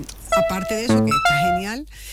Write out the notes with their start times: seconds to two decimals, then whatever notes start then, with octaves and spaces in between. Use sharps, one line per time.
0.32 E5
0.89 A2
1.11 E6
1.25 F5